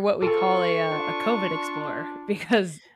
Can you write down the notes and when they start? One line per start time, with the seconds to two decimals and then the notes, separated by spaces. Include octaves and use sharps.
0.22 C4 F4 A4 C#6
0.91 D4 F4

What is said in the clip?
what we call a uh, a COVID explorer because